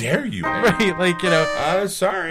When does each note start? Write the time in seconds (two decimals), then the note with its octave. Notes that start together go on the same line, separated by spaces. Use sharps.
0.43 D#4 C5 G5
1.24 D5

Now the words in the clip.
dare you? eh? Right, like you know, Uh, sorry.